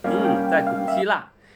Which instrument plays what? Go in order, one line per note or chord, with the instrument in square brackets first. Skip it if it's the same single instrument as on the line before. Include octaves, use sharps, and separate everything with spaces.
[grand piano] G3 A#3 C#4 [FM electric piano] F5
[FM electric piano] G5
F5
E5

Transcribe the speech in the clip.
嗯，在古希腊